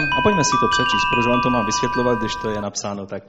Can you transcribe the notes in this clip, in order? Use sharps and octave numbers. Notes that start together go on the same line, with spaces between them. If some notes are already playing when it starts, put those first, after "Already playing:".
Already playing: G6 D#7
B5
B5
D6
G6 F#7
F7
B5
E7
B5 D#7
D6
G6
B5
G6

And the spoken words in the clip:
a pojďme si to přečíst, proč vám to mám vysvětlovat, když to je napsáno tak